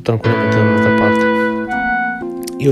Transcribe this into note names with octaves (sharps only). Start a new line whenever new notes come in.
A2 A3 C#4 B4
F#5